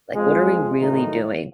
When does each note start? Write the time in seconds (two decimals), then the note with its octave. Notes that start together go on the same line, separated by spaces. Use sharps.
0.15 F2 F3 G#3
0.80 B1 A2 D#3 D#4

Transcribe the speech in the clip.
Like, what are we really doing?